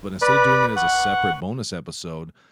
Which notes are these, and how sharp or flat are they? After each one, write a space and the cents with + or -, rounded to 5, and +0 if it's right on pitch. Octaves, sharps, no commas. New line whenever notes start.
B4 -10 D5 +10 B5 -30
F#5 +0 C#6 +0